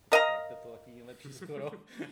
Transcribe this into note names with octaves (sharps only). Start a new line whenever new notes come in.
A#4 D#5 F5 A#5